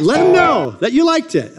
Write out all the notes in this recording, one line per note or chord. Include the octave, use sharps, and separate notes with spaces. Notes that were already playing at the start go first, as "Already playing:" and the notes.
C#3 E3 A3 F#5
F#5
C#3 E5